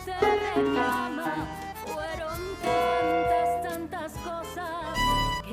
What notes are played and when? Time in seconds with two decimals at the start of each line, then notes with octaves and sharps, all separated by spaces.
0.22 G#4
0.56 C#3
0.76 B3
1.25 D#3
2.63 F#4 B4 F5
4.95 D1 B5